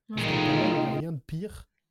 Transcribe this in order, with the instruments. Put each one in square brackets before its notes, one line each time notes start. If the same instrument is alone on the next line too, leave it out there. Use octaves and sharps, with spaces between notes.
[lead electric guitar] E2 G#3 [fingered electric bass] A#2 E3 [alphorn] D#3 [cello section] A3 D#4 F4